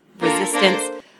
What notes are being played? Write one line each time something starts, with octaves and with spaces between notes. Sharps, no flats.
A#3 D4 F4 A4 A#4
A#3 D4 A4 C5